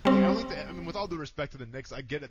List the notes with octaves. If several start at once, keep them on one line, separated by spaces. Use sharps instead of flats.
G3 C4